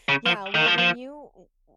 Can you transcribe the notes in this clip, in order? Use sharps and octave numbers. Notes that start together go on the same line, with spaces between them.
C#3
F3
D#3
F3
F3